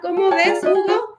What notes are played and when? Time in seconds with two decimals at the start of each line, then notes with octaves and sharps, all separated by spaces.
0.17 A4
0.31 C#5 G5 A5 B5
0.45 F4 D5 A#5
0.63 D4 E4 D#5
0.75 G#4
0.88 F4 F#4 C5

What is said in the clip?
¿Cómo ves, Hugo?